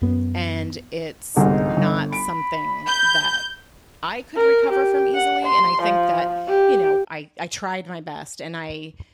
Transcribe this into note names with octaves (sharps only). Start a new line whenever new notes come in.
F#2 B3
G1 C2 G#2 D#4
G1
B5 D7
G6
A#4
G4
F#5
C6
F3
G4